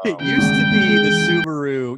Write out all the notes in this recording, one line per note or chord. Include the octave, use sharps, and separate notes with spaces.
C#3 G5
G#1
G#1
G#1
G#3
E3
E3